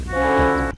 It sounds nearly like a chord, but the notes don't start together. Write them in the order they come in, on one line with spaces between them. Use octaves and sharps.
F#4 F3 C#4 E4 D3